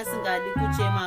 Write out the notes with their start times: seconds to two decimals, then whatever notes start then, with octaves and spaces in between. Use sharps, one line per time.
0.06 B2 F#3 B4
0.25 B4
0.56 D#2 D3 C4 C#4
0.79 A2 G5 B5 D#6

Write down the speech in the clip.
asingadi kuchema